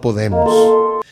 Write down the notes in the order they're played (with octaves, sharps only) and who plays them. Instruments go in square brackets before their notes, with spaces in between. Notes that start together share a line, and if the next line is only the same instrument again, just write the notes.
[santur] A#3 [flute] D#5
[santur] A4 [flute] C6